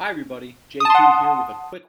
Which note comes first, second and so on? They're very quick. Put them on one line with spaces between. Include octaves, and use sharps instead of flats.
D#6 A5 C6 F#5